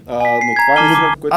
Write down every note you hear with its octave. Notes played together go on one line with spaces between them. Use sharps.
G#5 B6
C7
A#5 G#6
A5 D6 F6 C7 D#7 G7
D6